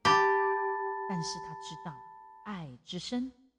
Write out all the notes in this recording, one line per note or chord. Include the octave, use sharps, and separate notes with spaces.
G4 A5 B5 A6